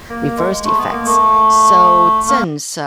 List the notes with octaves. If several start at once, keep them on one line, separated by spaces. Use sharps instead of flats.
A#3
G#3
A3
B3
A#3
A3
A#3